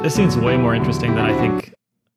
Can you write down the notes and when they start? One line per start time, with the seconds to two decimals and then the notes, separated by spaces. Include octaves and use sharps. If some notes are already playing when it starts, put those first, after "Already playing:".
Already playing: F#4 A4
0.15 E2 D3 F#3
0.46 E4 G4
0.78 E2 D3 F#3
1.08 E4 G4
1.19 D4 F#4
1.28 C4 E4
1.39 F#3 D4 F#4